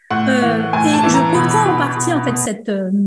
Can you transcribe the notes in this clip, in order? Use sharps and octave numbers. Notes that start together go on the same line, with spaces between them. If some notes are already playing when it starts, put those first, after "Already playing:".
A2 F#5
E3
A2 G#5
A5
E3
A#5
B2 B5
B2
B2
B2